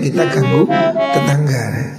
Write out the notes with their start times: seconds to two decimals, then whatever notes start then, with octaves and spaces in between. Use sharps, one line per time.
0.14 C4 F4
0.32 G4
0.41 C#4
0.50 A#4
0.68 C4 E4 F5
0.81 E5
0.95 C#4 E5
1.08 F5